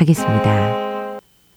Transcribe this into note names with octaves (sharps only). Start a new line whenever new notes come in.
G#3 C4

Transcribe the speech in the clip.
하겠습니다.